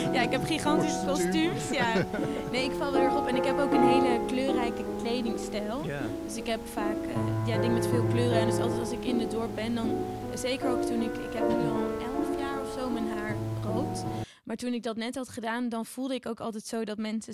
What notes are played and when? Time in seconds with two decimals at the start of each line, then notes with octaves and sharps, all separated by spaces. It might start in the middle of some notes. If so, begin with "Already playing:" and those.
Already playing: C#3 F#3 B3 E4
0.26 C#3
0.65 F#3 B3 E4
1.02 F#3
1.41 A3 C#4
1.80 F#3
2.17 A3 C#4
2.57 F3
2.94 A#3 C#4 F4 G#4
3.33 F3
3.71 A#3 C#4 F4 G#4
4.09 G#3
4.47 B3 D#4 G4 B4
4.86 G#3
5.24 B3 D#4 G4 B4
5.62 A#3
6.00 C#4 E4
6.39 A#3
6.77 C#4 E4
7.15 A2
7.54 F3 G#3
7.92 A2
8.31 F3 G#3
8.69 G#3
9.07 C4 D#4 F#4 A4
9.46 G#3
9.83 C4 D#4 F#4 A4
10.22 B3
10.61 D4 F4 A#4
10.99 B3
11.37 D4 F4 A#4
11.75 A3
12.14 C#4 F4
12.51 A3
12.91 C#4 F4
13.29 A2
13.68 F#3 A#3 D#4
14.05 A2